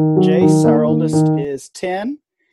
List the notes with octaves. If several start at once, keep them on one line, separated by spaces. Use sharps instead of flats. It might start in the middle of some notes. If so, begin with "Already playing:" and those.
Already playing: D#3
F#3
D#3
A#3
D#3
D#3